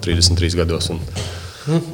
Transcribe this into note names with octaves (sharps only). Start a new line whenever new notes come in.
F2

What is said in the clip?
33 gados. Un, un,